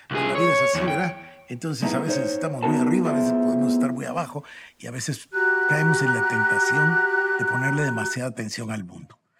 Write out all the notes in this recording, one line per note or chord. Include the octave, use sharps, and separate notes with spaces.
C2 G#4
C#5
E2
G5
G#3 A3 B3 D#4 E4
D#4 F4 G#4 C5 C#5
B3 D#4 F#4 A4 A#4 A5
A3 B3 C4 E4 F4 G#4
F#4 G4 A#5 F#6